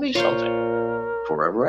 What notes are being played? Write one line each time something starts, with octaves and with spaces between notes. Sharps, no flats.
A#2 F4 A#4 C5 C#5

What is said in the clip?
me something, forever